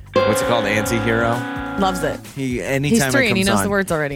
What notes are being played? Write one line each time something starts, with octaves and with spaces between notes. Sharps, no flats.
B3 C#4 G4 C5